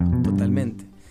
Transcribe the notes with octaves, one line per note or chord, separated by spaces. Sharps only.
F2
B2
G2